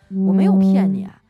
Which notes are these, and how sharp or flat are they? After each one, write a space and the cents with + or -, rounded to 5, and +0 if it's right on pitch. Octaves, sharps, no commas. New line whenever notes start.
G3 -35